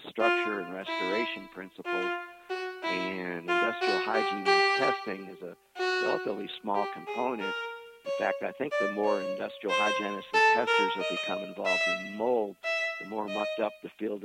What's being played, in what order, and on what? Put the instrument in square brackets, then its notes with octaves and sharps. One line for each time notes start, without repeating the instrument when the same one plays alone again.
[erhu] F4
E4
F4
F#4
E4
F4
F#4
G4
G4
F#4
G4
G#4
A#4
C#5
D5
C#5
C5
A4
A#4
D#5
E5
E5
D#5